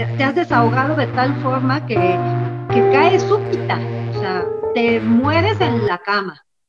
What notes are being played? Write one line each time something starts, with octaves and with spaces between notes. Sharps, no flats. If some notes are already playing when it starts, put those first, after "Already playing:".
Already playing: A#2
A#2 D4
B2
A#2
B2
A#2
B2
A#2
A#2
B2
B2 F4
A#2 G4
G#4
A4
A4
A2
G#2
G2
G#2
A#2 A#4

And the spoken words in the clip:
te has desahogado de tal forma que, que caes súbita, o sea, te mueres en la cama.